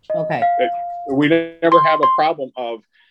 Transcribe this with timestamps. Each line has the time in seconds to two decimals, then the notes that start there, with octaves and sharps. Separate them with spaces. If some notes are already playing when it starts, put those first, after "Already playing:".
0.10 D#5
0.42 F5
1.72 C6
2.03 C6